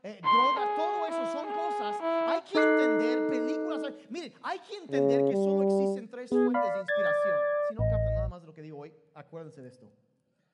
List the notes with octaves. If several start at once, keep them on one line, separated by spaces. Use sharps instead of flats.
C6
G#4
E4
G#4
E4
D#4 A4 D#5 D6 F#6 C7
C#3
G3
B3 G#4
D5 F5 B5
D5 G#6 A6
A1 D#5